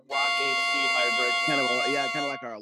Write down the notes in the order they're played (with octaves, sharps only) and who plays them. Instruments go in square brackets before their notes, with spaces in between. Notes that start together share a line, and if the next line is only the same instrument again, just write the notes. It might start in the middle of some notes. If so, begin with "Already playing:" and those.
[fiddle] F5 C#6